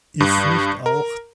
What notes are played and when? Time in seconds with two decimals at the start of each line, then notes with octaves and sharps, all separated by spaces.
0.20 G2
0.86 A#4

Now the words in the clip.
Ist nicht auch